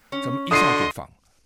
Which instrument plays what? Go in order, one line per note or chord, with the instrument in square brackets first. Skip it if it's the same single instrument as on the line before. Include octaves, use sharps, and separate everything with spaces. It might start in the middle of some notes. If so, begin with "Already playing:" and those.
[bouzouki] C#4
[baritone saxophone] D3 [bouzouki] F#4 E5 [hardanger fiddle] D#5 C6 [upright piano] D#6 C7 D#7